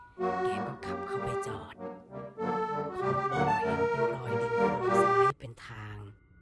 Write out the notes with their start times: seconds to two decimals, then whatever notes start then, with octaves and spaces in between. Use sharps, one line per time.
0.19 F#2 F#3 A#3 F#4
0.51 A2 G3 A#3
0.81 F#2 F#3 A#3 G4
1.13 A2 G3 A#3
1.45 D#2 D3 A3
1.75 G2 F#3 A#3
2.07 D2 C3 G3 A#3
2.38 G2 D3 F#3 A#3 A4
2.69 F#2 D3 G3
2.88 F#4
3.00 D2 C3 G3 G4
3.15 G4
3.31 D2 D3 F#3 A#3 F#5
3.46 A5
3.62 F#2 D3 F#3 A3 A#4
3.93 A#2 A3
4.24 A2 G3 A#3 A#4
4.56 D#2 D3 G3 A#3
4.80 F#4
4.87 A#2 G3 A#3 G4